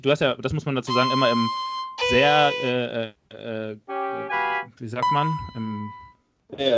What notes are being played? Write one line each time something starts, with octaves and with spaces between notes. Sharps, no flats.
C6
B4
C#4 G4
F#4 G4 B4 F5 G#5 B5
B5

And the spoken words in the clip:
Du hast ja, das muss man dazu sagen, immer im sehr, äh, äh, äh wie sagt man, im ja,